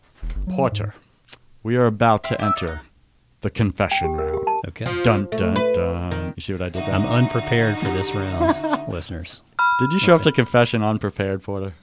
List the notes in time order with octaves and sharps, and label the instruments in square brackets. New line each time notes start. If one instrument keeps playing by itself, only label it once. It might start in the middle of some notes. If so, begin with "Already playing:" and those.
[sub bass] E1
G1
F#3
G#2
[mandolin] E5 G5 C6 F6
G4 E5 E6
D#4 F4 D5
D#4 F#5
[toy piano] G5
G4
A#4
G4
A5
[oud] F3
A3
B4
D#3
[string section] D3 D#4 F#4 [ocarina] E5
[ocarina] G4
E5
[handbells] B5 F6